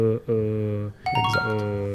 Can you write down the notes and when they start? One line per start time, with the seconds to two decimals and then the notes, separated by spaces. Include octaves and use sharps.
1.06 F#5
1.15 A#5
1.24 C#6
1.33 F6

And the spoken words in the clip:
uh, exact. uh,